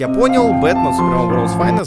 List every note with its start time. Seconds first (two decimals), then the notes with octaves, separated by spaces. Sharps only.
0.06 C3 D#5
0.29 F5
0.37 F2
0.52 G5
0.68 C3
0.75 A5
0.98 F3 C6
1.29 A1
1.61 F3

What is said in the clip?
я понял, Бэтмен Супермен World's Finest